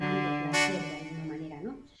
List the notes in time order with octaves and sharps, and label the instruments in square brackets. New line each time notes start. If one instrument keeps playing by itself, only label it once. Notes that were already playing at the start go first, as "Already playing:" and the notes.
Already playing: [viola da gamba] D3
[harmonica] D4 F#4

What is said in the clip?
dando placer de alguna manera, ¿no?